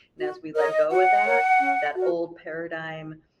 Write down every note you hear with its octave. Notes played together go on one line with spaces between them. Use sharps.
F#4
A#4 C#5 D#5
F#4 F#5
A#4 C#5
C#4
F#4 A#4